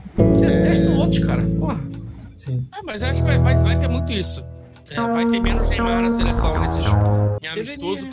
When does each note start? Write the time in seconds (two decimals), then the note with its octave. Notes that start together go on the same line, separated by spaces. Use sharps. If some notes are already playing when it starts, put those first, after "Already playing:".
0.18 A1 F#2 A2 E3
2.98 E2 B2 E3
4.97 A#3
5.43 D#1
5.79 A#3
6.21 F1
6.37 A1
6.55 E2
6.85 G#2